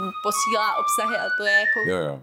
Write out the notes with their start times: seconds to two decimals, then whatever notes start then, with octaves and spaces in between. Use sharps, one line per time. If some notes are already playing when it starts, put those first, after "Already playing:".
Already playing: D#6
0.34 C#6
0.72 D6
1.08 F#6
1.46 A6
1.65 A#6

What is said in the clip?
posílá obsahy a to je jako Jo, jo.